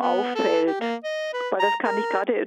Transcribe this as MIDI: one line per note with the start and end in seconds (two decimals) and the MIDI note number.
0.01 0.33 59
0.35 0.61 69
0.67 0.76 67
0.81 0.95 58
1.04 1.33 75
1.33 1.50 71
1.60 1.75 82
1.84 2.20 70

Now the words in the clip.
auffällt weil das kann ich gerade,